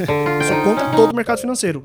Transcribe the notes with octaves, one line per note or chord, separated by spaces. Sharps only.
D3
F4
G5
D#4
C#4
D#4